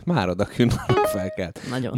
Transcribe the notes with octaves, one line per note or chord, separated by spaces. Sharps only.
F#4
G#4
D#5